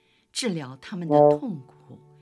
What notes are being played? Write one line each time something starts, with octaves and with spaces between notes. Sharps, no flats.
D3